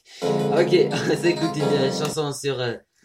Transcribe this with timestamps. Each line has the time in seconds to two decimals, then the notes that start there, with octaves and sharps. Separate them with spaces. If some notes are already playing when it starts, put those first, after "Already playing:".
0.22 F2 D3 G#3 B4
0.39 B4
0.57 G#4
0.91 D4
1.26 D#4
1.37 D#4
1.43 F4
1.60 F2 D#3 G3 B3 G#4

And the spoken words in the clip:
ok, on s'écoute une chanson sur euh,